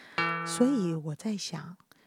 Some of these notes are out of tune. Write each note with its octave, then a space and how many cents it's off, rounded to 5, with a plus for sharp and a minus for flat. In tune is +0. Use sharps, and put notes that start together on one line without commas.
E3 +20 E4 +35 A#4 -40